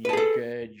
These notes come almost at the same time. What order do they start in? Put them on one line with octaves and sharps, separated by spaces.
B4 A5 G#4 A4